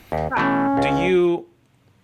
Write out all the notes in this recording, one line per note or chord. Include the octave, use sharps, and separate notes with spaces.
D#2
B2 E3 A3 C#4
C#2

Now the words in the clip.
Right. Do you?